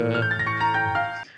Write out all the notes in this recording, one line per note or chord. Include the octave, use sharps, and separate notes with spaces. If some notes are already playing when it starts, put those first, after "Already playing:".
Already playing: A2 E3 C#7
F6
G6
A6
A#6
C#6 C#7
A#5 A#6
G5 G6
F5 F6